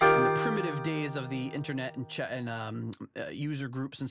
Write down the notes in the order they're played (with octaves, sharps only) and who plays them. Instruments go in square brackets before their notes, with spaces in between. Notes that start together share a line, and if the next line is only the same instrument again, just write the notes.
[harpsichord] D#3 F4 G4